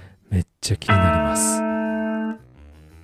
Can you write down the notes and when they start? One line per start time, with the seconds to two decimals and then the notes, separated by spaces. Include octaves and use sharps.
0.89 A3 D#4 E5 E6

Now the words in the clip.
めっちゃ気になります。